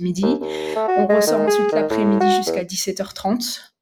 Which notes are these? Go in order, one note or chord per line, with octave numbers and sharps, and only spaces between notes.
D#2
D#2
A3
F#4
G#3
D#3
G#4
D#3
A2
F#4
E2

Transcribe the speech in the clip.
midi on ressort ensuite l'après-midi jusqu'à 17h30.